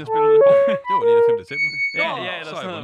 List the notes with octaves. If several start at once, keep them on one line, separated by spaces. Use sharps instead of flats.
A4
C#5
B5
A#4
C#7